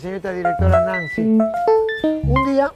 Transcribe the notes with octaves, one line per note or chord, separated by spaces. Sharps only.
F5
F2
E5
B6
A3
E5
F5
A4
A6
D#4
C#2
C6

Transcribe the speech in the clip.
señorita directora Nancy. Un día,